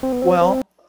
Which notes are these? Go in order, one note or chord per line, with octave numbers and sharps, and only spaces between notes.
C4
B3
C4
C4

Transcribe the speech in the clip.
Well,